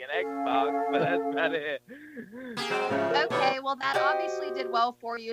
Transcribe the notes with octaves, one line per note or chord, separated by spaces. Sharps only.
C#4 A4 F5
A#3 G4 G#4
F#3 G#3 C4
G#2 C#3 F3 C#4 E5
A#4
B2 D#3 G3 B3 D4 C#5
F#4 G4 C5 D#5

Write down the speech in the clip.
an Xbox, but that's about it. Okay, well, that obviously did well for you.